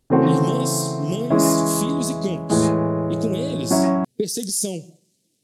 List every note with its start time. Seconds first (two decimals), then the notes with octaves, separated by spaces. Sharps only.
0.10 C#3 E3 A3 C4 F#4
1.30 E3 G#3 C#4 E4
2.50 A2 E3 G#3
3.71 F#3 C#4 E4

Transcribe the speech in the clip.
irmãs, mães, filhos e campos. E com eles, perseguição.